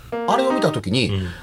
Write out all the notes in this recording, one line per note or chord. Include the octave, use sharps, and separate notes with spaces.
A#3
G4
D#4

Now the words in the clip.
あれを見たときに、